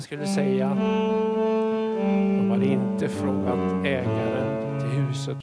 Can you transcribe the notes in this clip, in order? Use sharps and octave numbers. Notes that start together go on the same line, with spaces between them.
G3
A3
A3
G3
A2
G2
F#2
A2
C#3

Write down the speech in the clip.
skulle säga. De hade inte frågat ägaren till huset